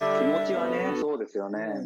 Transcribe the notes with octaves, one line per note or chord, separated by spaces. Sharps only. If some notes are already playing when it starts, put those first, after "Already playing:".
Already playing: D3 G3 D4 A4 E5
B3 F#4 A4